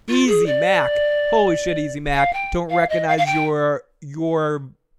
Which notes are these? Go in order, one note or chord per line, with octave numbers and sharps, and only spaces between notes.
F4
G#4
D5
F5
G5
F5
D#5
F5
F5
G5